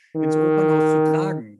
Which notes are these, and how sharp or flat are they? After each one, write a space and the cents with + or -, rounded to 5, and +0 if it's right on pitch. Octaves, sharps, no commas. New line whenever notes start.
D#3 +5